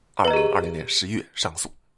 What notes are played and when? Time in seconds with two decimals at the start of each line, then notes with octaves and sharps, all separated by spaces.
0.25 B4
0.28 A#5
0.30 D#5
0.33 G#4
0.36 G4